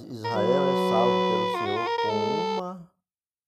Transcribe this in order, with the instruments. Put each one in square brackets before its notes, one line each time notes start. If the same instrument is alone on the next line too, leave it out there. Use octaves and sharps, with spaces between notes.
[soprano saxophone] A#4
[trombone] F#3 [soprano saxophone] B4
[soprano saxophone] F4
F#4
F4
A#4
A#4
[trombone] G#3 [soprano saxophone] A4